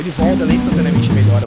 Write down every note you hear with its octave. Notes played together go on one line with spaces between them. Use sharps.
G#3 C4
B3 D4
D#3 F3
A#2
G#2 G#3